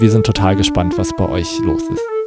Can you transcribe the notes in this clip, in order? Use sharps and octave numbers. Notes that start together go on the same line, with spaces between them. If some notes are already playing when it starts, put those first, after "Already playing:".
Already playing: A4
D4
F4
E4
A#4
A4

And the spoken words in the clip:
Wir sind total gespannt, was bei euch los ist.